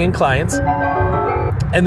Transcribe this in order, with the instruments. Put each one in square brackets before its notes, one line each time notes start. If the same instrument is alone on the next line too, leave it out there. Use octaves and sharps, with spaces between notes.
[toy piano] C#4 C#5
D#4 F#5 B5
C#5 E5 F5 G#5 A5 C#6
F#4 A4 C#5 D5 E5
E4 G#4 D5 F5 E6
A4 A#4 C5 G5 G#5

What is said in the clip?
in clients. And